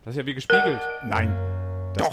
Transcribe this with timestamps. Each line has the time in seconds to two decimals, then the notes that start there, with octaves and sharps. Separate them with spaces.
0.50 A#4 D5 D#5 F#5 A5
0.89 D7
1.12 F#2 A#3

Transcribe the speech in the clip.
Das ist ja wie gespiegelt. Nein, das Doch.